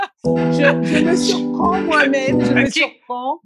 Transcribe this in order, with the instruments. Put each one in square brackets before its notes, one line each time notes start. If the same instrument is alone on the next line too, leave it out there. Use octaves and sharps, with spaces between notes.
[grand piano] E3 B3 G4 B4
G3 B3 D4
G3 D4 A4
B2 B3 D4